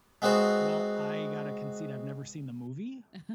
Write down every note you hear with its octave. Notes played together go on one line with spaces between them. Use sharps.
G#3 B3 C4 F#4 C5